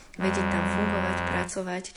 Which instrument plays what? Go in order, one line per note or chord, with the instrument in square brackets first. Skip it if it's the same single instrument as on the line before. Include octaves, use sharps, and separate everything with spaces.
[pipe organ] F2 [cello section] F#3 G3